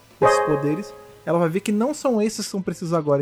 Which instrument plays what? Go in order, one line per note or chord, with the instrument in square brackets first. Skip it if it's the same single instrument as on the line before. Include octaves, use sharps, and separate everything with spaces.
[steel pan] G#4 C5 C#5 D#5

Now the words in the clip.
esses poderes. Ela vai ver que não são esses que são precisos agora.